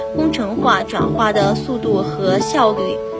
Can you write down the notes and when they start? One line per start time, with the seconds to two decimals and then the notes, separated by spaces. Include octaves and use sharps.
0.14 D#2 D#3 A3 D#4 G4
0.56 D2 D3 G3 D4 G4
0.98 D#2 D3 A3 D#4 G4
1.40 D2 D3 A3
1.82 C2 C3 D#3 A3
2.24 C3 G3 A#3 D#4 G4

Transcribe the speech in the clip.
工程化转化的速度和效率，